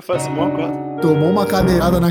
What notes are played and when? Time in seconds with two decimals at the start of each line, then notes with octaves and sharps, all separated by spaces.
0.13 C#3 F#3 D#4
0.39 D4
0.99 G2 A#4
1.60 C2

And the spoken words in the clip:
faz uma cota. tomou uma cadeirada na